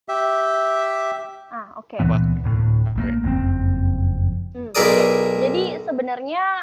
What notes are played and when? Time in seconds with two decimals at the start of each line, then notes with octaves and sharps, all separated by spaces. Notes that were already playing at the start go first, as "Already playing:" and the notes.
0.09 G4 E5
2.00 C#2 A#2 E3 B3
2.44 D1 A2
2.95 A#1 A3 A#3
3.23 F#1 F2 C3 C4
4.75 B1 E4 G#4 A#4 D5 D#6